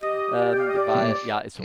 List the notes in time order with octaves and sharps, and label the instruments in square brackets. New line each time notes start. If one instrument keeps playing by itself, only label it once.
[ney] G4 [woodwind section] D#5
[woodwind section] D5
G5
F5
D#5
D5